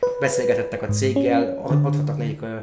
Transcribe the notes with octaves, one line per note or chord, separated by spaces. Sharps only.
B4
G#2
C#4
D3